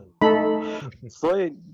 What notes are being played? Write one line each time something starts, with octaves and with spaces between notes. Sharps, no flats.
A3 D#4 A4 B5